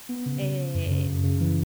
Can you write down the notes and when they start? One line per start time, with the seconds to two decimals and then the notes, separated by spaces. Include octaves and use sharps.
0.09 B3
0.26 C#3
0.42 C#3
0.58 C#3
0.75 F#2
0.90 C#3
1.07 F#2
1.24 C#3
1.40 E3